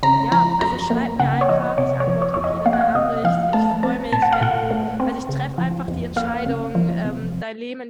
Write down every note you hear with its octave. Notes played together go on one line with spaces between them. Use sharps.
C#3 A#5
F3 A#5
F#2 A#5
A#3
C#3 F#5
C#5
F3 D#5
C3 C#5
C#5
F3
C#5
F2 C#5
D#5
A#3 F5
F#5
F5
C3 D#5
F3 F5
A3 A5
C4 A5
A#2 A5
F#5
F5
A#2 F#5
A3
C4
C#3
F3
F2
A#3 F5
C#3
F3
C3